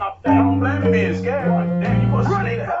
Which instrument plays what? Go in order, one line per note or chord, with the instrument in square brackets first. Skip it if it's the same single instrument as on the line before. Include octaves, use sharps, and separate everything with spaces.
[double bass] G2 [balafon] C#4 A5
[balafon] F#3 A#4
[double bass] F3
A#1 G3